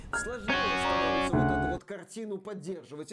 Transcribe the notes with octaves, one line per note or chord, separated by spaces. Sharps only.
F6 G#6
C4 C#4 F#4 G#6 G7
D5 A#5
D2 C#3 F#5